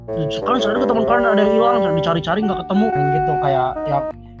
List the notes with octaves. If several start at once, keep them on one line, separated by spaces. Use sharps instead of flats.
A2
G2
A2
G2
C3
G3
F#4
F#4
F#4
D#4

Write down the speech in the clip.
kalian sadar gak teman kalian ada yang hilang dicari-cari nggak ketemu. Yang gitu kayak ya